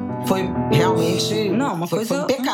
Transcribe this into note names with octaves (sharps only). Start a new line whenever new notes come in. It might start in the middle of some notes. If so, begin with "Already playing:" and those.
Already playing: G2 B3
B2
B2
E2
B2
E3 A3
A2
E3
E3
E3
E3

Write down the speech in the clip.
Foi realmente. Não, uma foi, coisa, foi impecável.